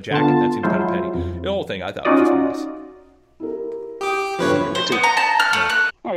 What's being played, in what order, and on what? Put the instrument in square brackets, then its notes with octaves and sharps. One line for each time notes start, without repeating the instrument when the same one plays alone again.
[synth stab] D3 B3 F4 A5
F#3 G#3 E4 F4 C5
F2
C#4 D#4 F4 F#4 D5 D#5
[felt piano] E4 G4 A#4
[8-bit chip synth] G4 D6 [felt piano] D#6 G6
[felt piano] G1 D2 [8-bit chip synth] F3 B4 C#5
[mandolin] C5
B3
A#5
A5
F6
A3
F#6